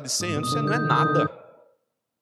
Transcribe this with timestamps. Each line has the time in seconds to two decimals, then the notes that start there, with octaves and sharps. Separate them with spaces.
0.20 G#2 D#6
0.36 B2
0.43 D#6
0.52 D3
0.65 D#3 G6
0.78 D3
0.90 D#3 D#6
1.05 D3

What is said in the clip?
de 100 anos, você não é nada.